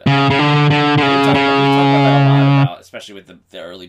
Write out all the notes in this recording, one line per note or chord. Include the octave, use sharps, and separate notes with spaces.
C#3
C#3
D3
D3
D3
C#3
C#3